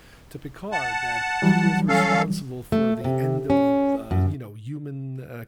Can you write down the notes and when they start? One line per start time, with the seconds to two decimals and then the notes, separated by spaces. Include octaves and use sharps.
0.72 F#5 A5
1.42 E3 F#3 G3
1.88 C#4 A4 F5
2.72 A3
3.04 C3
3.50 C#4
4.11 F#2